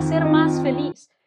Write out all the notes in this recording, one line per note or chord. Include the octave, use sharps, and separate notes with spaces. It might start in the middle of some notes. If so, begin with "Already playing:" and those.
Already playing: F2 D#3
D#4
F4